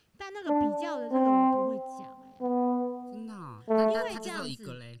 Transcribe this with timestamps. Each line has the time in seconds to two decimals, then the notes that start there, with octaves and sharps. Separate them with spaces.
0.48 D4
1.12 C4
2.41 B3
3.69 A3